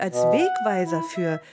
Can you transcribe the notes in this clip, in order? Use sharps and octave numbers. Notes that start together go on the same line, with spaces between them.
B2
F#5
E4
E5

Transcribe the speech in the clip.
als Wegweiser für